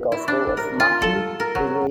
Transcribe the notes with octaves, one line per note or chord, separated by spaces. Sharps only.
E4
D4
A#4
F4
A4
A#4
F#3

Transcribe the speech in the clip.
Gospel of Matthew, the way